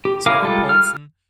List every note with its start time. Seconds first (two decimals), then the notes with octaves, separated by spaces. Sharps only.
0.05 G4
0.26 E4 A#4 F5 G#5 D6
0.42 G3 G#3 F4 A4
0.69 F6